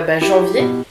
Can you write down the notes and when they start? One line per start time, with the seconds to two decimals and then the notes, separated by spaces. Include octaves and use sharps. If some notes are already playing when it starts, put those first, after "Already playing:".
0.21 E4 G4
0.59 B2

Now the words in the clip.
Bah janvier,